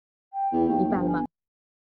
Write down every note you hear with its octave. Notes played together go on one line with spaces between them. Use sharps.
G5
E2
D#2
G1
G#5